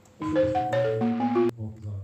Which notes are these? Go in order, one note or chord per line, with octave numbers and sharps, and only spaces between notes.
D#4
C5
F#5
C#5
A4
A#3
B3
F4